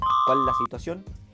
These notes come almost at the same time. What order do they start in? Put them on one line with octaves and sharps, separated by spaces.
C6 D#6 D6